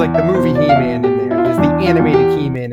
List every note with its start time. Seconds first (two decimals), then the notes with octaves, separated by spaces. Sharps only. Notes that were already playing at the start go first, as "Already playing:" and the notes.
Already playing: E2
0.14 E5
0.35 B2 C5
0.55 D5
0.69 F5
0.75 B2 E5
1.03 G4
1.17 B2
1.31 E4
1.38 F4
1.45 E4
1.58 E2 D4
1.86 F4
2.00 E2
2.13 G4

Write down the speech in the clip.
like the movie he-man in there there's the animated he-man